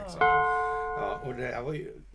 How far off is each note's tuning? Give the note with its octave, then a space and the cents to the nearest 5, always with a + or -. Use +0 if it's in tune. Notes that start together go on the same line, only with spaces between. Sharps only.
A4 +0 F#5 -30 C6 +0